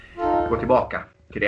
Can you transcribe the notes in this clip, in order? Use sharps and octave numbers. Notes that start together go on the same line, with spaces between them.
D#4 F4 A4